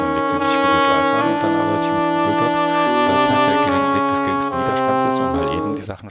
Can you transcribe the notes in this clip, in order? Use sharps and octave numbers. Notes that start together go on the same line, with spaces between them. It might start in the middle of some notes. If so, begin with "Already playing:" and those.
Already playing: D#3 C#4
D3
D#3 C#4
D#3
D#3
E3 D4
E3
B2
C3
C3
C#3
C#4
C3 C4
C3
C#3 C#4
D#3
D3